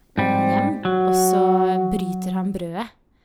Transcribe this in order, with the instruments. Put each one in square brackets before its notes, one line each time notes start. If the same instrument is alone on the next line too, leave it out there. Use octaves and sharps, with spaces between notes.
[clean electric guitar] G#2 G3 [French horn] C4
[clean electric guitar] F#3 [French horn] F#4